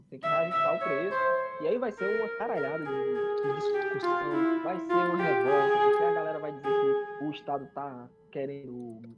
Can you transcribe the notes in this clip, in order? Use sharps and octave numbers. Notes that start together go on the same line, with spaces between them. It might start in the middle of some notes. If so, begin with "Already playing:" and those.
E5
E5
C#5
C5
A#4
A#4
G#4
G#4
G#4
G4
F4
E4
F4
G4
G#4
G#4